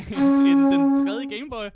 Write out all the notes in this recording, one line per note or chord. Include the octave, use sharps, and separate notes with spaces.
C#4